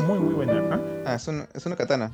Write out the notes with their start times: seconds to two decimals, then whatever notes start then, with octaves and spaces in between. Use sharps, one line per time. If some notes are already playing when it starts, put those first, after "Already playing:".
Already playing: B4
0.19 G2 E3 G3
0.48 E3 G3 D5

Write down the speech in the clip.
muy, muy buena. ¿ah? Ah, es, un- es una katana.